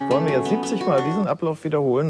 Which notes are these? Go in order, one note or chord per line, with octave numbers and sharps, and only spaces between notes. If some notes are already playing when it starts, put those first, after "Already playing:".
Already playing: C#3 C#4 F#4
A3
F#3
B3
B3
F#4
D4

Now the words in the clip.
Wollen wir jetzt 70 Mal diesen Ablauf wiederholen?